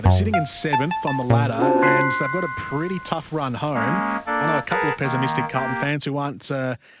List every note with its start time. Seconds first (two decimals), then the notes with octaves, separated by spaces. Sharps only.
0.05 F#2
0.34 F5
0.73 A5
0.91 A5
1.07 A5
1.30 A#2
1.59 C#4 D4 F4 F#4 C5 A5
1.83 C6 F#6 B6 C7
3.74 G#3 A#3 C#4
4.27 A#3 D4 A4 D5
4.70 G#4 A#4 B4 F#5 A5
5.03 D#3 A#3
5.54 A#3 G4